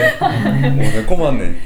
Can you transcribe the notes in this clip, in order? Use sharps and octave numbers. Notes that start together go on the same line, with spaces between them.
D#3
A#2
G#3
C#3